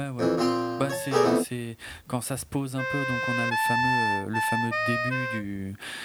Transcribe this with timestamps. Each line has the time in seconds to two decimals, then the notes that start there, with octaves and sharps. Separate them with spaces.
0.19 F2 E3
0.38 A#2 F3 C4 F4 G5 C6
0.89 C#5 A5
1.11 A3 B3 G4 G#4 A#4 D5
1.24 F2 E3 A3 B3
2.78 C5
3.51 A5
4.34 A5
4.72 D#5
5.11 C5